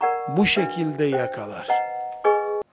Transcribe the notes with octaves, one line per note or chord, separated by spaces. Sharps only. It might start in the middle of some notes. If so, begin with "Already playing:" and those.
A#4 D5 F#5 A#5 C#6
D4 F#4 B4 E5
C5 E5 G5
B4 D#5 F#5 A#5
G#4 B4 D#5 G#5 C#6